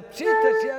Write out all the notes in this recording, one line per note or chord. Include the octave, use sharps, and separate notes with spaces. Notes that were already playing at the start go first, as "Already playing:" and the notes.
A4